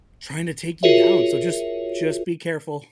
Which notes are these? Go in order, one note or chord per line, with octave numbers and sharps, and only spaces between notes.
F4 F#4 G#4 A#4 C#5 E5